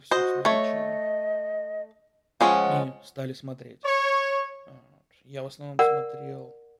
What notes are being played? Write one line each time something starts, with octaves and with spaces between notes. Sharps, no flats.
F#4 C5 D#5
A3 C#5 D#5
F3 G#3 C#4 F#5
C#5
A#4 D5 F#5